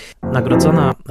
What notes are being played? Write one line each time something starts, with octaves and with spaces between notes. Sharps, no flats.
F#1
F2 C3 E3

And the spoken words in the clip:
Nagrodzona